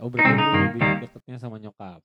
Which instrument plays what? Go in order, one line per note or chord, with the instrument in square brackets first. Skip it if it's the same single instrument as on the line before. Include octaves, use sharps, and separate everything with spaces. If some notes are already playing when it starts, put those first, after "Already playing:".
[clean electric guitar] D#4
C2 A#2 G3 C4
D#4
G2 D#3 A#3
D#2 D#3 G3 A#3